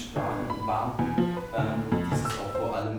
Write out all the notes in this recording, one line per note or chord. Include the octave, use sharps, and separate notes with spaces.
G1
B5
E2
F3
B4
D2
F2
D2
E6
C5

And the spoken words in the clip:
sprachen und warnten ähm, und dieses auch vor allem